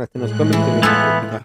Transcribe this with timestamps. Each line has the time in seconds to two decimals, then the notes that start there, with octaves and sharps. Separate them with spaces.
0.12 A2 G#3 F#6
0.53 E3
0.83 E3 B3 E4 F4 A4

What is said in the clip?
Hasta en los cómics se ve que se lo putan.